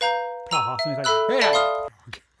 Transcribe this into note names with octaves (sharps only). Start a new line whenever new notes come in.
B4 F5 A#5 G6
A#5 E6 D#7 F7
E5
A4 E5 B5 E6 F#6
A4 D5 E5 A5 B5
F5 C6 D#6 F6